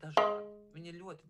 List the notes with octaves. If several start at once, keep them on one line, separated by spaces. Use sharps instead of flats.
G#3